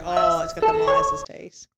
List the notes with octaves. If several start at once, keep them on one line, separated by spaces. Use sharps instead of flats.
E5
A4
C#5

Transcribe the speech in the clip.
Oh, it's got the in it. molasses taste.